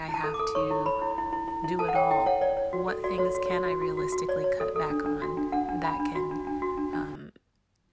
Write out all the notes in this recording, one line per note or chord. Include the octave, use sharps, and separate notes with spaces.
E4
A5
A4
D6
A4
C#5 C#6
E4
C#5 B5
E4
E4
E4
E4
E4
A4 A5
F#5
C#5 G5
E4 G5
C#5 F#5
C#5 D5
C#5
F#4
A4
F#4 D5
F#4 C#5
F#4
C#5
F#4
F#4
F#4
F#4
F#4
C#5 D5
C#5
A4
A4
D4
D4
F#4
D4
D4 F#5
D4
D4 B5
D4
F#4
D4
D4
F#4
D4
D4